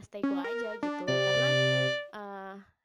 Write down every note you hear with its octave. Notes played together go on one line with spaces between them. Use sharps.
C#4
A#4
D4
C3 D5